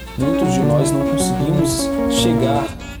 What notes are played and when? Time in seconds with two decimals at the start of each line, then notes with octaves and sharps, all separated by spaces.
0.22 C#4
0.42 F#3
0.62 D3
0.81 E4
1.00 C#4
1.20 F#3
1.39 D3
1.59 E4
1.79 C#4
1.98 A#3
2.18 A#2
2.38 E4